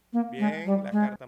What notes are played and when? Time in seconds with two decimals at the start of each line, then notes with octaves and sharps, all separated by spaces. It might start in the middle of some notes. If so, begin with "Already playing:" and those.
0.13 A#3
0.39 G#3
0.66 G3
0.92 G#3